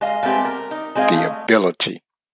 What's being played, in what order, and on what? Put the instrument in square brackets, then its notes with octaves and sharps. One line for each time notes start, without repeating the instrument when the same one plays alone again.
[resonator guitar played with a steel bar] G#3 D#5 F5
G#3 A3 B3 C4 G4
A#4
D#4
G#3 C4 G#4 D#5 F5
A3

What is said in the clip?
the ability